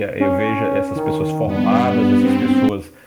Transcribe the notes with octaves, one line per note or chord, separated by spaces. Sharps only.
C#4
D#3
G2 B3
C4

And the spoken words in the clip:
eu vejo essas pessoas formadas, essas pessoas